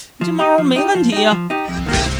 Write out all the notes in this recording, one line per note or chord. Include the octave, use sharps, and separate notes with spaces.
F3
D#4 G4
F3
D#4 G4
F3
D#4 G4
F3
D#4 G4
F2
D#3 A#3 G4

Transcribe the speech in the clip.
这猫没问题呀。